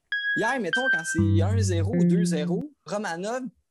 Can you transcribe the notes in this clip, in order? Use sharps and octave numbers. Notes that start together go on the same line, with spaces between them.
G#6
G6
G2
F3